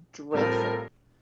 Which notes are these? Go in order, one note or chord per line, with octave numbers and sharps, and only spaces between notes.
A2 G3 C4 F4 A4 A#4